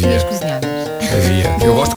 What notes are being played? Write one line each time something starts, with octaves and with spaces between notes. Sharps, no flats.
F3
D#3
D3
D#3
C3
F#3
E3
A#3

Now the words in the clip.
havia. cozinhadas. Havia. Eu gosto de